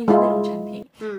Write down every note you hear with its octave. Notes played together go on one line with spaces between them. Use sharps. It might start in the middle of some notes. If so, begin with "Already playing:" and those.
G#3 E4 F4